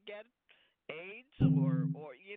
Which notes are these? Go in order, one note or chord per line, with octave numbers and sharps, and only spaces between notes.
B2 D3 E3 C4